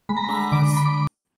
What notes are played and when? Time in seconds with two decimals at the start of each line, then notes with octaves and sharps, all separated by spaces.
0.09 G#3 B5
0.17 A#5
0.24 B5
0.52 D3 D6
0.77 B5
0.85 D6